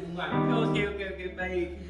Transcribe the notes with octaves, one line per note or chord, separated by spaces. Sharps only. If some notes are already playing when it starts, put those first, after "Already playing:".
D#3 G3 B3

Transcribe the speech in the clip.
Oke oke oke baik.